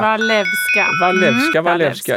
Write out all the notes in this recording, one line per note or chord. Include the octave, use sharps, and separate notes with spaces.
F#6
C#7
D#7
E6
F#6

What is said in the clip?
Walewska. Walewska, mm, Walewska.